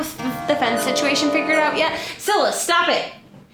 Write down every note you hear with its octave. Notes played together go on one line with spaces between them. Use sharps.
D#3 A#3
G3 A3 D4 F4 B4 D#5 B5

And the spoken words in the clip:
f- the fence situation figured out yet. Scylla, stop it.